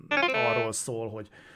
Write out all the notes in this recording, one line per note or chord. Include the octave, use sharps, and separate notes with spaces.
D4
C#4
F4
C4
A3